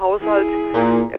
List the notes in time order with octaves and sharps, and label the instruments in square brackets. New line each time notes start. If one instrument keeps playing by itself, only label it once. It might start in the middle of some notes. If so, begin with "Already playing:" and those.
[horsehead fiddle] E4 G#4
[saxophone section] A#2